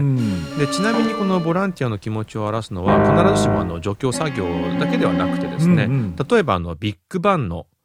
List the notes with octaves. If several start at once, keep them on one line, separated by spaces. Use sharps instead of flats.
C#3 C#4 F6
D5
A3 A#3 D4
G#1 G3
F3 C4 C#4